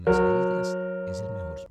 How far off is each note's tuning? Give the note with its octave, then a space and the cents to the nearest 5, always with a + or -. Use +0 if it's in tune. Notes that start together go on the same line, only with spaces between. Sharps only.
F#3 -20 A#4 +0